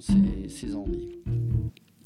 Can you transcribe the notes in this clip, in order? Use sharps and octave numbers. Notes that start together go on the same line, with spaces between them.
E3 G3
D#3 C#4
D4
F4
A#2 D#3
D#2 A2